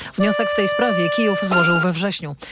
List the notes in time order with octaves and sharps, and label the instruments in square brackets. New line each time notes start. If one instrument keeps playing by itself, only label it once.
[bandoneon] D5
[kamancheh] F6